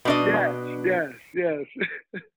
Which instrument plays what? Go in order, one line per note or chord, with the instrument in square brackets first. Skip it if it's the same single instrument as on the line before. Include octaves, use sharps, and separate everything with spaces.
[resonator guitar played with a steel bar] B2 D4 D#5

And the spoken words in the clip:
Yes, yes, yes.